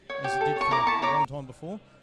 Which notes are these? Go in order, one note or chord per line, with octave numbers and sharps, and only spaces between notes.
C#5
G4
A4
C#5 C#6
E4 A#5 D6
E4 A5 C#6
C#5 A#5 D6